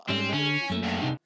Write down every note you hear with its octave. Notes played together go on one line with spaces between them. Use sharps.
G#2 G3 C4 C#4
D3 C#4
F#2 A3 A#3
E2 G2
C3 D#4